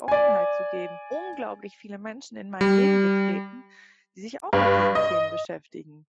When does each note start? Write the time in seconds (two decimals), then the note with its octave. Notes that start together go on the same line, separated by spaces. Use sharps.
0.08 D5 G#5
2.61 G3
4.53 G2
4.95 D#5